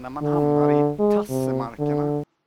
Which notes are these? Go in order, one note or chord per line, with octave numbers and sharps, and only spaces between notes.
D3
G#3
C3
D3